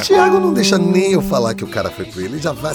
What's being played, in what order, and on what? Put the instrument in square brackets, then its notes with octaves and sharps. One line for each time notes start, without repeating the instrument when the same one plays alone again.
[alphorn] G3 [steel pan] F#4 G4 G#5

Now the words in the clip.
Tiago não deixa nem eu falar que o cara foi com ele, ele já vai,